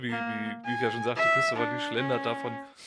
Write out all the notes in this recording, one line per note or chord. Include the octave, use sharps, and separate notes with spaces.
A#3
G#5
E5
D4
C#4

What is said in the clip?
Wie, wie, wie ich ja schon sagte, Christopher Lee schlendert da von